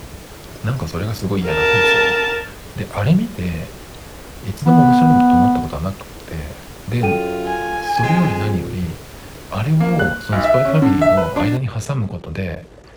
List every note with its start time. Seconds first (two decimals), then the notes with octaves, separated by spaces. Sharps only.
1.47 A#4 A5
4.66 B3
7.02 F#2 F4 A4 G5 D#7
7.46 G#5
8.03 F2 G#3
9.80 A#3
9.99 F#6
10.32 B1
10.44 E5
10.65 C#4
10.82 D3
11.01 E5
11.17 B4
11.36 D4